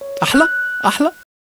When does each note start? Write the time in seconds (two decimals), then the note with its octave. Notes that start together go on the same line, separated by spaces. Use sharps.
0.01 C#5
0.34 F#6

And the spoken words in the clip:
أحلى؟ أحلى؟